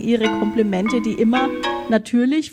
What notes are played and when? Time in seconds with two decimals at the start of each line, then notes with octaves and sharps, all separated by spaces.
0.24 G#3 E4 A4 A5
0.86 G3 D#4
1.34 B3 C4 D#4 F4 B4
1.63 F4 C#5 D5 G#5 A#5 C#6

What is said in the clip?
Ihre Komplimente, die immer natürlich